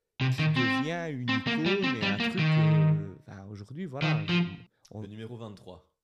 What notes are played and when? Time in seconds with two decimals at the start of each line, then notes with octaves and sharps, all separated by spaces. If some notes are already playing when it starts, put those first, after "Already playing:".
0.21 C3
0.39 D#3
0.56 C4
1.29 C4
1.47 A#3
1.66 G3
1.84 C4
2.02 G3
2.20 A#3
2.39 D#3
4.02 D#3
4.29 F3